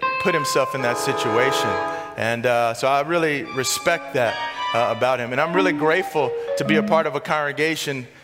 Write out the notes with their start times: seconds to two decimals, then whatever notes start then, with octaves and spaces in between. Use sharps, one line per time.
0.02 C5
0.79 D3 E3 G#4
3.44 G#5 D6
3.81 C#4
4.25 D#5 F#5 A#5 D6 G6 G#6
4.55 B5 D6 A6 B6
5.37 E5
5.54 D4
5.81 G5
6.00 G5
6.18 A#4
6.48 C#5
6.65 G#3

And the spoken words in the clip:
put himself in that situation. And uh, so I really respect that uh, about him. And I'm really grateful to be a part of a congregation